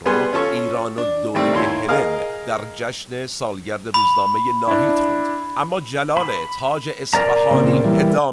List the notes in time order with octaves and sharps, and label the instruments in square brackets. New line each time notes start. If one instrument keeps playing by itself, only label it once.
[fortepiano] G3 B3 G#4 B4 G#5 C6
C#4 F4 A4 C#6
D4
D#3 G3 A3 C4 D4
D#2 E4 C#5 C6
G#4 A#4 D#5 F5 D#6
[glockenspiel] B5
[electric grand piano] D4 E4
[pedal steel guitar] B5
A#4 D5 A#5
[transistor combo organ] A#2 C#3 C4
E3 G3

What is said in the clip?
رو ایران و دوله هلن در جشن سالگرد روزنامه ناهید خوند. اما جلال تاج اصفهانی ادعا